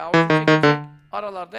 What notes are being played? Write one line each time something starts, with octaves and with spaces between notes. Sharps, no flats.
E3
D#3
D#3
D3